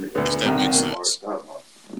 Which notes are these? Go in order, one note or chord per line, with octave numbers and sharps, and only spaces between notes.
D2 D3 B3
C2 C3 D#3
B2 A#3